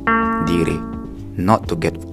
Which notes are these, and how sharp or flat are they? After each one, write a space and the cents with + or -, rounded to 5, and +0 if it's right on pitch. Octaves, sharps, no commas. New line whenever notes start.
A3 +45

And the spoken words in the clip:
diri, not to get